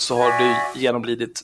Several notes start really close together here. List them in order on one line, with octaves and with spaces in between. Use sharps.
G#5 F#4 E5 D5